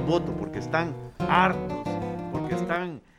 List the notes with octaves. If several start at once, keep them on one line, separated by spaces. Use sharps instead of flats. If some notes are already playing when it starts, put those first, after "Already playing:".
Already playing: D2 D3 D#3 F3 B3 D#4
B2 A#3
D#2 D3 F3 F#3 F4
D4
B3
D4
G#2 F3 B3 D4
B3
D4
D#3 D#4
F#4
F3 F#3 A#3 F4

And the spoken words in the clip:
voto porque están hartos, porque están